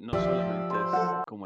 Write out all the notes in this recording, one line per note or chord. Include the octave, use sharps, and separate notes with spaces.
F3 G4 D5 E5
C5 C6
A4 F#5